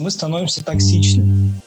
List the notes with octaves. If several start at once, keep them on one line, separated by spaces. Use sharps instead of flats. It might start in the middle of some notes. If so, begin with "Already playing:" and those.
G2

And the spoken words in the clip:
мы становимся токсичными.